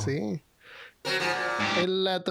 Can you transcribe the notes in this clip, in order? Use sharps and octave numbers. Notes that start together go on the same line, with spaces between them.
F#3 C4 A#4
G#2 F3
A#2
G#2 G4